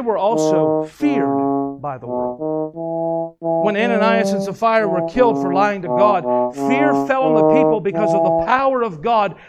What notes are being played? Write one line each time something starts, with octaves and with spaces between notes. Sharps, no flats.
D#3
C#3
B2
D#3
E3
E3
G3
E3
C#3
B2
B2
C#3
D#3
E3